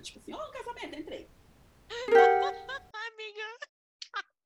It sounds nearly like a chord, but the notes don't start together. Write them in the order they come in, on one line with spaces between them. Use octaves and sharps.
G#4 A#4 G4 F#5